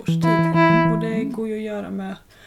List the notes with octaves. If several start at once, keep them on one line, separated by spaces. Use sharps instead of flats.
E3
E3 E4
E3
E3 E4
E3
E3